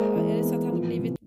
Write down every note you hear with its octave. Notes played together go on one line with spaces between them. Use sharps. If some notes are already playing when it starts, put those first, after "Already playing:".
Already playing: G#3 A#3 A#4 C5
E3
B3
F3
C3